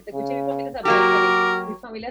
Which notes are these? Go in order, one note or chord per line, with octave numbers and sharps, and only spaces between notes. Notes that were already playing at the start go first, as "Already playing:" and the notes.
C#3
F#3 A#3 F#4 G4 A#4 D6